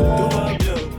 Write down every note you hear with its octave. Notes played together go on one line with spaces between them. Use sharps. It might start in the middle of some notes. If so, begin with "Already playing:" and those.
Already playing: E2 D3 F#3 A4 D5
E5 A5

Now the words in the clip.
Tout va bien.